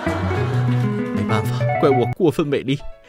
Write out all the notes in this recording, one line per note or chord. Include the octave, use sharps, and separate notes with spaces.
F#2 E4
F#2
F#4
B2 G#4
B2
B3
G#3
B3
G#3
B2 A4
B2
B2 D5
F#5
B2 E5
B2 F#5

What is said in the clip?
没办法，怪我过分美丽。